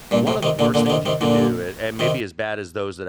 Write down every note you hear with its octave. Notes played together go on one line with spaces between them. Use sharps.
G2 A#2
A2 C3
C3 D#3
A#2 D3
A#2 D3
D3
C3 D#3
C3 D#3
A#2 D3
C3 D#3